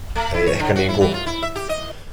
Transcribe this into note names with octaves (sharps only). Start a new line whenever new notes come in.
A3
E4
C#5
D3
F#4
E4
E3
F4
E4
E5
G4
D#5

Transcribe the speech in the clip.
ei ehkä niin kuin,